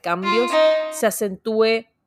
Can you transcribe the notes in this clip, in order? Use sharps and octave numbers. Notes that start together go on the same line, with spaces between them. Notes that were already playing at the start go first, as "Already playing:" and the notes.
F4
D#4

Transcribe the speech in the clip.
cambios, se acentúe